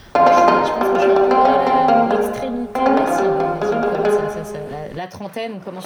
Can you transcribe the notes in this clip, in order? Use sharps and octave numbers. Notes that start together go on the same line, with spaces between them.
F3 F4
F3 F4
F3 F4
D#3 D#4
G3
F3
G3
G3
C4
C#3 C#4
C4
A#3
G#3
C4
C#3 C#4
D#3
F3
G3
F3
G#3
A#3
G#3
G3
G#3